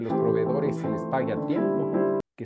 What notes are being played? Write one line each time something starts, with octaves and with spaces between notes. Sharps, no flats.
E3 A3 C4 G4
C3
E3 A3 C4 G4
E3
A3 C4
E3
A3 C4
D3
G3 C4 E4
D3
G3 C4 E4